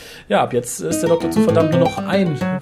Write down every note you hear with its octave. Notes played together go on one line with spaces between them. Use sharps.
D#4
A#4
E2
A3
A2
D#4
C3
G5
G3
G4
F#4
F#3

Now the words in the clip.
Ja, ab jetzt ist der Doktor zu verdammt, nur noch ein